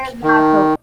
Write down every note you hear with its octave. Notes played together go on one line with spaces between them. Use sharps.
D#3